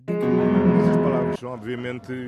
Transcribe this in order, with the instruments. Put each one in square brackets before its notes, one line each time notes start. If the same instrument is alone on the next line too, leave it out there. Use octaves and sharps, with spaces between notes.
[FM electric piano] F3 [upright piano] G#3
[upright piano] B2
[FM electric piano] F#3
[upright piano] E2
[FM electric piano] G#3
[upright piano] F1 [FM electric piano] G3
[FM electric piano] F3
[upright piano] G#3
[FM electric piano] E3
[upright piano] B2